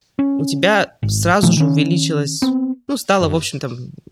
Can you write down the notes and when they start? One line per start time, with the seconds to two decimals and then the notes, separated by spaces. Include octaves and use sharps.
0.19 C#4
1.03 G#1
1.43 A#2 D#3 F3 A3
1.57 D#3 C#4
2.42 B3 C4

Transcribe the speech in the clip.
у тебя сразу же увеличилось, ну, стало, в общем, там,